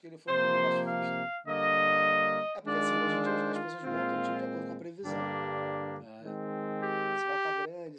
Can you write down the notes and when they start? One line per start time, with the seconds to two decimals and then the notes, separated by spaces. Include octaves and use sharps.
0.28 C3 F3 A#3 C5
0.86 F5
1.46 D3 G3 A#3 D#5
2.65 D#3 G#3 D4 F4 D5
3.25 C5
3.54 F4
3.84 A#2 G#3 C4 F4
5.03 G2 D3 G3 A#3 D4
6.22 D#3 G#3 C4
6.81 G4